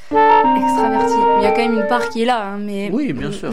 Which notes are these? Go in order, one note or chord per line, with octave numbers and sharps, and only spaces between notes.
D4 A4
A#5
C4 A#5
A#5
A4 G5
A#5
A#4
A#5
A#4
D#5
A4 G5
A#4
D5
A#4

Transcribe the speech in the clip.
extravertie. Il y a quand même une part qui est là, hein, mais Oui, bien sûr.